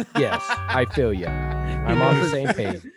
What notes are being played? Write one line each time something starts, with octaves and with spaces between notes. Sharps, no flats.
G4 C#5
F#2
D2
B1 D3 G#3 F#4
D3 A#4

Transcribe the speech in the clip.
yes, I feel you. I'm on the same page.